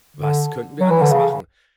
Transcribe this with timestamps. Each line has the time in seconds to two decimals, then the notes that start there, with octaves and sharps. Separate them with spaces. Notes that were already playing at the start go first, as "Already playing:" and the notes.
0.17 D3
0.80 F#3
0.90 E3
1.02 D3
1.12 C#3